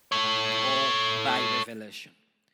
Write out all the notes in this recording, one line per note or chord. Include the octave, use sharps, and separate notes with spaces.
A4 C#5